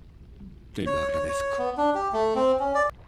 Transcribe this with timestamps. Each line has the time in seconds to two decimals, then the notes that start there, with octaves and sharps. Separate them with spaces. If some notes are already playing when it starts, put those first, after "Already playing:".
0.87 C#5
1.14 C#5
1.29 C#5
1.58 B3
1.77 D4
1.95 G4
2.13 A3
2.35 C4
2.60 C#4
2.75 D5